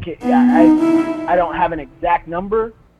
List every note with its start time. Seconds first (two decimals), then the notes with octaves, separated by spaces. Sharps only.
0.22 B3
0.51 D#4
0.80 E4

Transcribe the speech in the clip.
cases, I, I don't have an exact number,